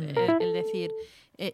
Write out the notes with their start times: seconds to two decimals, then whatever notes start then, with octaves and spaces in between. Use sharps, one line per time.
0.17 A#4
0.28 E4
0.40 A4